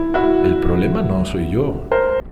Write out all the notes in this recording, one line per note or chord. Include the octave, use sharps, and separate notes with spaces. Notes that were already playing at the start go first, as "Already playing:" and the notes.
Already playing: E4
E4 F#4
A#4 C5